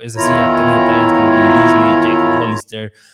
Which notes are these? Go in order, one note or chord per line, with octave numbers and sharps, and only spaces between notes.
E2 D#3 E4 F4 C#5 A#5